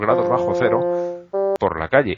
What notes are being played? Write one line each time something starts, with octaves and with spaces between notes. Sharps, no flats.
F3
G3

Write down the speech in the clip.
grados bajo cero por la calle.